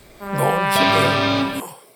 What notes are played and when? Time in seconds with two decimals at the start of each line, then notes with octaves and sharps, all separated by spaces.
0.22 G3
0.76 C#4 E5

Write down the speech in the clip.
barn som är, ja,